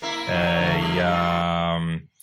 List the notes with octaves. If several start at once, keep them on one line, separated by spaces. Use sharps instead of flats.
A#3 E4
D#2 F#3
C#5
D3 A3
G3
F4